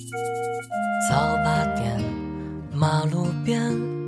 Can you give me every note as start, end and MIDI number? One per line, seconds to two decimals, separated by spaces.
0.13 0.59 70
0.13 0.59 78
0.72 2.03 56
0.72 2.01 77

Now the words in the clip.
早八点。马路边，